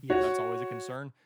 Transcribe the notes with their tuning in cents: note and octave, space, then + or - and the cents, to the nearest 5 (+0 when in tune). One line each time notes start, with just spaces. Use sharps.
F#4 +0 C#5 +0